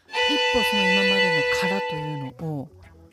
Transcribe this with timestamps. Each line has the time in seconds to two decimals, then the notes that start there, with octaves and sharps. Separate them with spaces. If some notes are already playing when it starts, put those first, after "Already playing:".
0.10 B4 A5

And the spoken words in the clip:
一歩その今までの殻というのを、